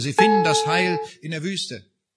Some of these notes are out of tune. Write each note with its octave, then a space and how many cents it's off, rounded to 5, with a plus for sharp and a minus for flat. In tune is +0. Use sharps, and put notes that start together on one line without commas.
A4 +0 G#5 +25